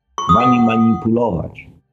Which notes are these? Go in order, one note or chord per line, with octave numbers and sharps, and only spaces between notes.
C#6
D#6
F#5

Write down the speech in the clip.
wami manipulować,